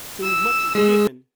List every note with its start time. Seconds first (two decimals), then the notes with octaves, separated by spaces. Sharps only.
0.23 E6
0.75 G#3